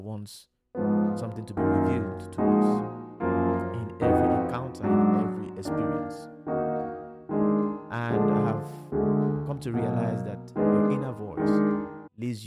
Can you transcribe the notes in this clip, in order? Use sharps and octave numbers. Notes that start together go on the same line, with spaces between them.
G#2 F3 B3
F#2 D#3 A#3 F4
A#2 F3 G#3 D#4 F#4
F#2 F3 A#3 F4
F2 F3 B3 D#4 F#4
G#2 F#3 D4 F#4
D#3 A#3 D4
D#3 A#3 D#4 F#4
D#3 G#3 D4
D3 F3 G#3 D4
D2 D3 G#3
B2 F#3 A#3
D#3 G#3 B3 D4
D#3 G#3 D4